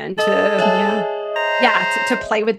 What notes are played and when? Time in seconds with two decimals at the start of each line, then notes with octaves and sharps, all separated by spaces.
0.18 A4 D#5
0.58 G#4 C#5 D#5 E5 A5
1.36 C5 A#5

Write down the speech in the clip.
and to yeah yeah to, to play with